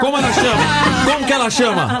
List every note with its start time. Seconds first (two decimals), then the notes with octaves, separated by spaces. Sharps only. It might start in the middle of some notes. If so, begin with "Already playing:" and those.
0.24 E2 B2
0.52 G#1
0.86 E2 A#2 F#3 D4